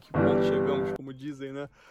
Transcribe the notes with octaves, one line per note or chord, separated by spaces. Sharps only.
G1 G2 E3 G3